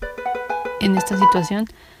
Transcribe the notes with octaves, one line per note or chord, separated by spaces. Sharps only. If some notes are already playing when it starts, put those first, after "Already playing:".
B4 D5
B4
F#5
B4
B4 G#5
B4
B4
B4 A5
B4
B5
B4
A5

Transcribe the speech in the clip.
en esta situación,